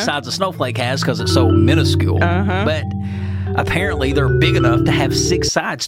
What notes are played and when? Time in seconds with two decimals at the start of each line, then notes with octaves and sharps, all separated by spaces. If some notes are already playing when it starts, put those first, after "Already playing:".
Already playing: G2 E4
0.23 E3
0.55 A2
0.87 E3
1.20 F#2 F#4
1.30 E4
1.41 D4
1.50 D3 E4
1.85 F#2
2.17 F#3
2.50 A2
2.82 G3
3.14 F#2
3.47 F#3 G4
3.79 D2 A4
3.96 G4
4.11 C3 G4
4.28 F#4
4.44 A2 E4
4.60 E4
4.77 E3 D4
4.93 F#4
5.09 D2 G4
5.26 A4